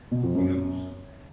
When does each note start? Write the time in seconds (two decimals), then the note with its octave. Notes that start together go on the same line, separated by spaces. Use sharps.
0.11 B2
0.23 F2
0.35 F#2